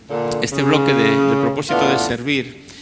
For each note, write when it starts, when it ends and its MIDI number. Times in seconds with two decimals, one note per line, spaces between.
0.10 0.42 46
0.10 0.42 50
0.53 1.62 49
1.70 2.08 45
1.70 2.08 52
1.70 2.08 59
1.70 2.08 62
1.70 2.08 65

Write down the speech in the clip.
este bloque del propósito de servir